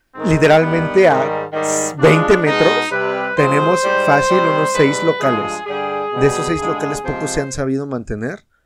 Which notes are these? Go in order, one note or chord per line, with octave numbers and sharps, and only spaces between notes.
G#2 D#3 G#3 C4
G2 D#3 G3 B3
G#2 D#3 G3
G#2 D#3 G3
G2 F3 G#3 D4
B2 G#3 D#4
C3 G3 B4
C3 F3 G#3 C5
G#2 G3
C3 G3
G#2 G3 B4
G2 F3 G#3 G#4
G2 D3 G3 G#4
B2 G3
G2 D3 G#3
C3 F3 G#3 C5